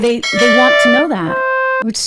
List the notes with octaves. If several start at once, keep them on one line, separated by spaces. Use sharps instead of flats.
D5
C5